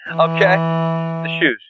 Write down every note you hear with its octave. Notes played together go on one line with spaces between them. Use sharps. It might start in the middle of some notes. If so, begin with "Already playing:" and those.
E3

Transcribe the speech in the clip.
Okay? The shoes.